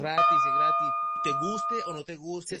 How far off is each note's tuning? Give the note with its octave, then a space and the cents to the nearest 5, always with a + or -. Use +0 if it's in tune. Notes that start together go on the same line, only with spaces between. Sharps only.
F5 -45 D#6 -30